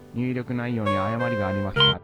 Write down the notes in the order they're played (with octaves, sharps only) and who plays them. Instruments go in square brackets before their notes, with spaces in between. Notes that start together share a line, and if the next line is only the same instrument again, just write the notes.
[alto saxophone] C#5
C5
[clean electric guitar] C#2 C6 [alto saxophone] A#4